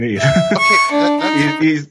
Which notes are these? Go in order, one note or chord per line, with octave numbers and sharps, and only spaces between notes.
E5
C#6
D4
D#4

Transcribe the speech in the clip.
need. Okay, that, that's he's he's